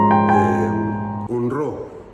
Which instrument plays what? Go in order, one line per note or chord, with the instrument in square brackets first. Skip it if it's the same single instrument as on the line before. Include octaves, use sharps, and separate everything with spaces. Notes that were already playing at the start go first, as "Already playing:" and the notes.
Already playing: [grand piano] G#2 F3 G#3 C#4 A#5 C6
G5
G5
G#5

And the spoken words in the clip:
eh, honró